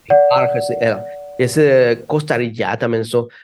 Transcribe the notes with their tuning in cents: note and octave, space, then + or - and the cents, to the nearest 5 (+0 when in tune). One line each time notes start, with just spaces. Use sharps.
D5 -30 F#5 +0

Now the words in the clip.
R 还是 L，也是 Costa Rica，他们说，